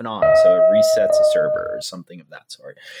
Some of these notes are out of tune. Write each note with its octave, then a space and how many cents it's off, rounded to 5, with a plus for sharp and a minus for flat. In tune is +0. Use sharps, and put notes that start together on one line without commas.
D#5 +45
D#5 -30